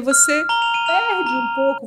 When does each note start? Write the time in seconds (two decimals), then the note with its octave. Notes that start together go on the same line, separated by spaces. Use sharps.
0.11 F6
0.49 A#5 G7
0.62 F7
0.74 D#7
0.86 F6 F7
1.26 A#5